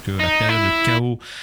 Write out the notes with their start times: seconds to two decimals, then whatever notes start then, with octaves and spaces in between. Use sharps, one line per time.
0.20 D#4
0.49 E4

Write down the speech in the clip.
que la période de chaos